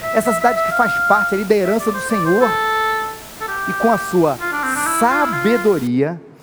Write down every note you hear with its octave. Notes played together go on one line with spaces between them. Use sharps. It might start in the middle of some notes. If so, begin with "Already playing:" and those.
E5
E5
E5
E5
F5
E5
D5
C5
D5
C5
A4
A4
G4
F4
D4
C4
D4
E4
F4
E4
F4